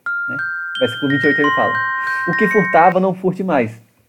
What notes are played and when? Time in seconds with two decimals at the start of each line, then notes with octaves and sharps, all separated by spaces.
0.06 F6
0.39 G6
0.75 G7
1.10 A#6
1.24 A#6
1.44 C6
1.75 G6
2.07 G6
2.33 A#6
2.51 C#7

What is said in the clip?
Né? Versículo 28 ele fala: O que furtava, não furte mais.